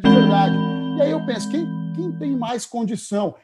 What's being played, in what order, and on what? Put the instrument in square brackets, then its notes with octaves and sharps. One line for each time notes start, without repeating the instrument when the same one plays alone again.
[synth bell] E3 G#3 C4 B5 G6 G7